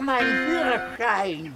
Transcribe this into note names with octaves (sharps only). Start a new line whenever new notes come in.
C4 F4 F#5